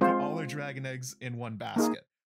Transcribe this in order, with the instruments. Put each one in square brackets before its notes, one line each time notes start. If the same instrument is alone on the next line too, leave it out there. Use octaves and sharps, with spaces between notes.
[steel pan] G#3 C4 F4 C5
A#3 D#4 G#4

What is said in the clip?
put all their dragon eggs in one basket.